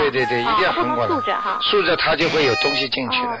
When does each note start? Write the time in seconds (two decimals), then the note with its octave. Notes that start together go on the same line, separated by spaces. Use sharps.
0.20 G#5
0.58 D#6
2.21 C#2 E3
2.44 D#5 G5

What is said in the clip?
对对对，一定要横过来。竖着哈。竖着它就会有东西进去了。